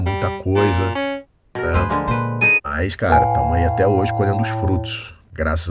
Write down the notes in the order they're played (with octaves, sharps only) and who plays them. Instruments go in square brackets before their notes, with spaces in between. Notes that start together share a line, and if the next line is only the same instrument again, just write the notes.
[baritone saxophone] G3
A#2
C#4
[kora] B2 A#4
[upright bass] D2 F3 [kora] G#4 B4 C5
[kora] D3 G#3 A#3
[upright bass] A#2 [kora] B4 C5
[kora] D#4 G#4 A4 [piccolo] D#7
[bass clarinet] A2 [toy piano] B4 G#5 [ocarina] F5